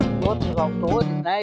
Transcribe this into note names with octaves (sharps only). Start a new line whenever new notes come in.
D1 A#2 G#3 C4
E2 A#2
E2 G2 A#2 F#3
A#1 F#3 A#3
D#1 G#1 C3 D4
D3 E3 F#3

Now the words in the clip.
e outros autores, né?